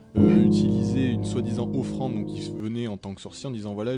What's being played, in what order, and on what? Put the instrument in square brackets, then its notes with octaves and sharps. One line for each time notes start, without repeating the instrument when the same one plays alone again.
[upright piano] G#1 G#2 F3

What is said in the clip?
euh, utilisaient une soi-disant offrande, donc ils venaient en tant que sorciers en disant voilà